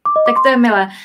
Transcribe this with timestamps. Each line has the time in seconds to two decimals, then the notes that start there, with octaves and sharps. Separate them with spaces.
0.05 D6
0.16 D#5
0.26 D6
0.36 C6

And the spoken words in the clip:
Tak to je milé.